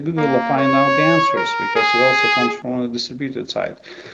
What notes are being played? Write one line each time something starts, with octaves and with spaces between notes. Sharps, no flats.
A#3
C#5
A#4
G#4